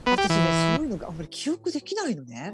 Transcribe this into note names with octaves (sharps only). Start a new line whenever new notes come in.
B3
G4
E3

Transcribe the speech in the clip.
私ね、そういうのがあんまり記憶できないのね。